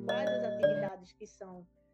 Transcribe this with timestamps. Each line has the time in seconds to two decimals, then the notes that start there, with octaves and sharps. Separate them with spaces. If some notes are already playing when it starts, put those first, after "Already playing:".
Already playing: A#2 G3 A#3
0.09 D#5
0.27 D#5
0.63 D3 G#3 D4 D5